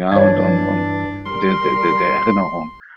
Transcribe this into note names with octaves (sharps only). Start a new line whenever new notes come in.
G2 E3 D4 C#5 G#6
G3 A#4 C6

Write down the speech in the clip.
ja, und, und, mhm. und der, der, der Erinnerung.